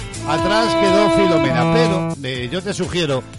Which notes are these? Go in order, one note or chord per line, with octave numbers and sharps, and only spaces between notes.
E4
E3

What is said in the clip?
Atrás quedó Filomena, pero eh, yo te sugiero